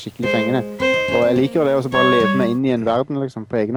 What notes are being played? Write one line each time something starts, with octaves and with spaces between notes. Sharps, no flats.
G#3 C5
C4 C5
D#4
C#4
C4
A#3
G3 C#5
G3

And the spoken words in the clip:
skikkelig fengende. Og jeg liker det å bare leve meg inn i en verden liksom, på egen